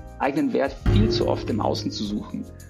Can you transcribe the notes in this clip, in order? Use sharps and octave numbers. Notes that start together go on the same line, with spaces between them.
G#2 F4